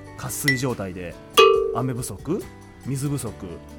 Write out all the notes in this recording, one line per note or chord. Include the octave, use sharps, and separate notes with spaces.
B6
G4 A4 A#4 D6 F7